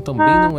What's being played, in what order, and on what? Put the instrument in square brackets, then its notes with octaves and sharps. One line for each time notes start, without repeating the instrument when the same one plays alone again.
[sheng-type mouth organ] D#4